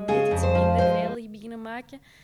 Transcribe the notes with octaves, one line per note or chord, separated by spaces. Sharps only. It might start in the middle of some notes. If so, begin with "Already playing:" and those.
Already playing: G#3
C#3 G#4
F2
C5
F3
G#3 C5